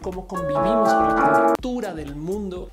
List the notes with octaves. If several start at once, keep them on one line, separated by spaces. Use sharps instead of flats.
C#5
E3 A3
G4 D5 F#5
A#2 E3 C#4 D6